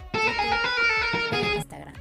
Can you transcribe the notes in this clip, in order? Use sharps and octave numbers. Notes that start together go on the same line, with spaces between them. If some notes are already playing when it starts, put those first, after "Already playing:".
A4
A#4
G#4
A#4
B4
A#4
A4
A#4
A#4
G#4
G#4